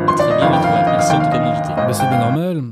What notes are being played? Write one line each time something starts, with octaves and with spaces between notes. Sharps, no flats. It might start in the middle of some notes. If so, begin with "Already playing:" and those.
Already playing: G#1 G2 F3
C6
D5
D#5
G1 F2 D#3 F5
G5
F5
F5
D#5
F5
F1 D#2 D#3 G5
F5
D#5
F5
G#1 G#2 D#3 D#5
G5
F5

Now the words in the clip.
Bah, très bien et toi? Merci en tout cas de m'inviter. bah, C'est bien normal.